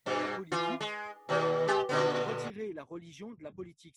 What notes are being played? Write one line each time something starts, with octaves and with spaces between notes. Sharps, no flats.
G2 B2
E3 F4
G#3
D#2 B2
G#3 G4
A#2 D3 B3